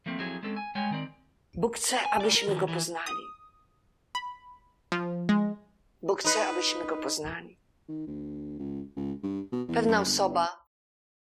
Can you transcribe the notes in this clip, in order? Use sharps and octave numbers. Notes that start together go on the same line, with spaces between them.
F3 A3 A#3 C4
F3 F#3 C4 E4 G#4 A4
G#3 C4 C#4 A4
G#5
G3 G#3 C#5 G5 G#5
D#3 C4 D5
G#5
A3 D5
A#4
D#3 F3
E3
D#6
B5
F3
G#3
D#4 B4
D#3
D2
C#2
C#2
G2
B2
E2
F#2
G1